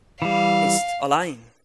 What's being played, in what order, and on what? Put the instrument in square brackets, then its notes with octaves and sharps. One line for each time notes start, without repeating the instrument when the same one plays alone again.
[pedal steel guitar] E3 G3 [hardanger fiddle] F5